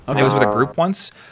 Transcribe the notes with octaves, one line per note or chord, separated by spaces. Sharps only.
G#2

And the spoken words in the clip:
And Okay. it was with a group once.